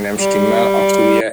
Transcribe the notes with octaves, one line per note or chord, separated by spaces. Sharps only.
G3